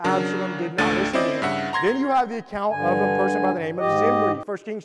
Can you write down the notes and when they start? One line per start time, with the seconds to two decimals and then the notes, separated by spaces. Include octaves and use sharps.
0.04 C#3 F#3 D4 A#4
0.78 G#1 C#2 A3 D4 A6 D#7
1.13 C4 C#4 E4 C5 D5 D#5
1.42 G2 C#3 E5 F#5
1.73 A#5 C6 G#6 A#6
2.70 G2 D3 G#5
3.78 G#2 G4 D#5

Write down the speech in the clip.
Absalom did not listen to him. Then you have the account of a person by the name of Zimri, 1 Kings